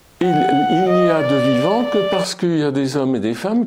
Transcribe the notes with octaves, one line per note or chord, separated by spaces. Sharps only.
F#5
D#5
D5
D5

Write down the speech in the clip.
il, n'y a de vivants que parce qu'il y a des hommes et des femmes